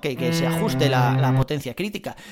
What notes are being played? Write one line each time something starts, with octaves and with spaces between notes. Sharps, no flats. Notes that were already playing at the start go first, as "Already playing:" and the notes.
E3
C3